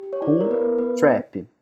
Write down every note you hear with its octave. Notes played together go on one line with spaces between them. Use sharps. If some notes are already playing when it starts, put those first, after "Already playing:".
Already playing: G4
C#5
E4 D5
A#4
B3 B4
B3 B4